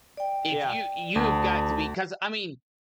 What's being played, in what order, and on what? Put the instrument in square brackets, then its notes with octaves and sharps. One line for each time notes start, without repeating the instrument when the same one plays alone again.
[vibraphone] D5 G5
[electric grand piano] D2 [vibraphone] A5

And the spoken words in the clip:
if Yeah. you you've got to be because I mean,